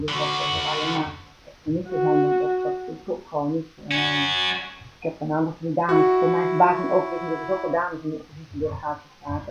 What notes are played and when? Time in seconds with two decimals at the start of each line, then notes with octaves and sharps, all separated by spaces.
0.09 D3 F#4
1.90 F#4
3.91 C#4 F#4
5.89 E4 F#4